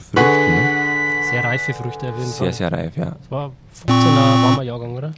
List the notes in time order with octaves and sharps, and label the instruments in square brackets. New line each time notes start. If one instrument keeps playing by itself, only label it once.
[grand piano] D3 G#4 C#6 [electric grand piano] B4 F#5 [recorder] B6
[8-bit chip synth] A#2 C4 C#6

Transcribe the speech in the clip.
Früchten. Ne? Sehr reife Früchte auf jeden sehr, Fall. Sehr, sehr reif, ja. Das war 15er warmer Jahrgang, oder?